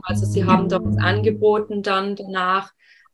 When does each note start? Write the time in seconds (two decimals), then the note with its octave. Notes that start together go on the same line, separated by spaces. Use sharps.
0.09 G#2
0.35 F3
0.60 A3
0.85 G#2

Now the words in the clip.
Also sie haben da was angeboten dann danach.